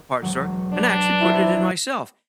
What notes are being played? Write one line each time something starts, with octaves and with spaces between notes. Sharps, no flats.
E1 F#3 D4
D4 B4 D6
E4 F#4 C5 A#5